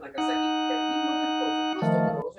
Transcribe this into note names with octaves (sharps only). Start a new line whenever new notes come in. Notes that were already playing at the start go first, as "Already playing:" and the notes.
D#4 F#5
D#3 F3 A3